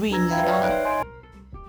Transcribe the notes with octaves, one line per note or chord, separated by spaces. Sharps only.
D4 B4 A#5 E6 G#6 A#6
E5 F5 G5 B5 G#6
B4 C#5 D5 E5
D#4 C#5 F#6 D7
D#5 G#5 C6 G6 G#6 D7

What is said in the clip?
reading about.